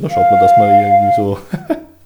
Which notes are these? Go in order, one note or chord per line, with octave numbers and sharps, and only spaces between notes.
F5